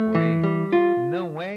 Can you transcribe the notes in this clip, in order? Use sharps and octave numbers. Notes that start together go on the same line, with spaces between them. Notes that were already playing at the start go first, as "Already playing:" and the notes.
Already playing: A3
E3
G3
F4